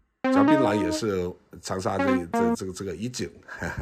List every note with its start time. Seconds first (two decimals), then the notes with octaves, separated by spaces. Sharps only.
0.24 C4
0.36 C#4
0.48 D#4
1.99 C#4
2.07 C4
2.34 A#3